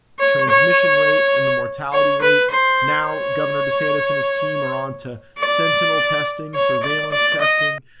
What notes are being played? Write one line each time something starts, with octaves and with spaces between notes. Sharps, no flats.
C#5
C#5
C#5
B4
C5
C#5
D5
C#5
D5
D5
D#5